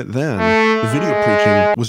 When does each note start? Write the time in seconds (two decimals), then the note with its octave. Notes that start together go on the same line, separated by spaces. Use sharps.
0.38 A3
0.89 G#3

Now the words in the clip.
it then, the video preaching was